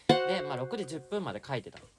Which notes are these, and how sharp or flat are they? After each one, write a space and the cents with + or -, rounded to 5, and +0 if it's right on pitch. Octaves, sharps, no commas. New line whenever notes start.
F#4 +5 C5 +5 F#5 -5